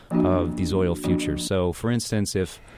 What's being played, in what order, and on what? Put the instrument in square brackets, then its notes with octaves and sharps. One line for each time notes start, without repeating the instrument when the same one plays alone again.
[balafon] F3 A#3 D4 F#4
F3 A#3 D4 F#4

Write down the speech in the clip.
of these oil futures. So, for instance, if